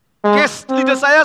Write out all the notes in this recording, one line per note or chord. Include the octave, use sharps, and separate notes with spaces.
G#3
C4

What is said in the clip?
Case leader saya,